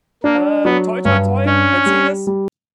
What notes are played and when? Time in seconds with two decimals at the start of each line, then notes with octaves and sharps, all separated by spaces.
0.24 A#3 D4
0.65 F#3 B3
1.04 G2 C#4
1.46 C#4 D4
1.86 G3
2.27 G3